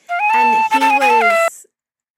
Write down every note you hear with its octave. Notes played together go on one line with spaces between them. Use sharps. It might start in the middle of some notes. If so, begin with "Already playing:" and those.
F5
G#5
A5
A5
A5
G#5
G#5
A5
F5
E5